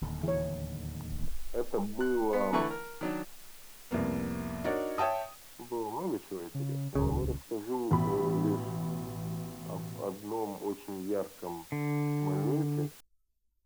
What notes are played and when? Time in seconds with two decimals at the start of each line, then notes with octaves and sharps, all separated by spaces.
0.01 D1 D#2 D3
0.24 E3 C#5
2.01 F#6
2.33 B3
2.53 D3 E3 A3 B4 C#6
2.70 A#4
3.01 D#3 F#3 D4
3.91 C2 F2 A#3 B3
4.64 D4 D#4 F#4 A#4 C#5 D5
4.98 C#5 E5 G5 A5 D#6
6.55 C#3
6.95 D#1 C#2 C#3
7.91 A1 B2 B5
11.72 D3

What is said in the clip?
Это было... Было много чего интересного, но расскажу э, лишь об одном очень ярком моменте,